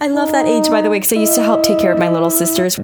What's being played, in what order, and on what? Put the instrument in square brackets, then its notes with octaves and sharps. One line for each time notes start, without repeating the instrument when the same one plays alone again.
[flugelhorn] D#4
[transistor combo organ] E4 [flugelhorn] D#5